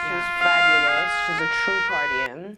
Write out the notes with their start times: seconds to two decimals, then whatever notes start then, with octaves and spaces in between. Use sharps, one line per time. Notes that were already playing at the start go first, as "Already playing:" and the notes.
Already playing: F4
0.38 F5
0.88 G#4
1.39 A#4
1.89 B4